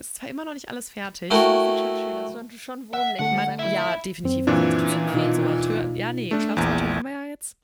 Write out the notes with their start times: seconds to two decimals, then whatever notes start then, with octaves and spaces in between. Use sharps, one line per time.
1.31 A3 E4 F#4 A#4 G5
2.93 E5 F#5
3.19 D3 A3 A4 F#5
3.59 E4 E5
4.24 F#2 C4
4.47 A#2 E3 D4
5.14 B2 D#4 F4
6.31 A3 D4
6.57 A#1 E2